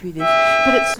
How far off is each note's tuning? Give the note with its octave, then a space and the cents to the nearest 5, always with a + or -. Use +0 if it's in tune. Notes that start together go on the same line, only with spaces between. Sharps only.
E5 +0 G5 +40